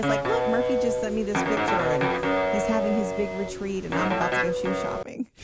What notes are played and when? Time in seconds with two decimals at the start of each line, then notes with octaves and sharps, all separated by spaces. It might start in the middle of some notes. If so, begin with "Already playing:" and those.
0.03 C#3
0.25 B2
1.35 F2
1.46 F#2
1.57 G#2
1.68 A2
1.79 B2
2.01 F2
2.23 F#2
3.92 F#2
3.99 G#2
4.10 A2
4.21 B2
4.32 B2
4.65 F#2